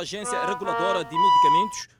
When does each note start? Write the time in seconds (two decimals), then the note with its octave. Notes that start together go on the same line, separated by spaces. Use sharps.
0.24 B3
0.65 A#3
1.15 B5